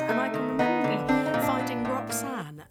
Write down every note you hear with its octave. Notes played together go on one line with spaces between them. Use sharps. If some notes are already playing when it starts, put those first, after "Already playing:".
Already playing: C3 D#4
A3
D#3
B3 D#4
D3
C4 D4
D#4
A#2
D4
B3
A2
A#3